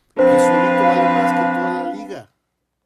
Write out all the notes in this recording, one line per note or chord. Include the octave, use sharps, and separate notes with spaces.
F3 C4 D4 B4 C5 F5